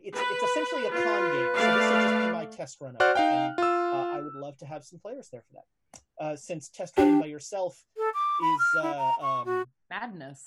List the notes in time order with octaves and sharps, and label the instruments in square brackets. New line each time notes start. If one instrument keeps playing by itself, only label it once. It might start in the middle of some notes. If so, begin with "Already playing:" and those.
[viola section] B4
[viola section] F4 [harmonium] B4
[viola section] A3 D5 F5
[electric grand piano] F#4 C5 D5 F#5 F6 F#6
D#4 F5 G5
F4 E6
[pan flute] D4 [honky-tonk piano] G4
[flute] A4
D6
B5
F6
E4
A#5
C#6
F#4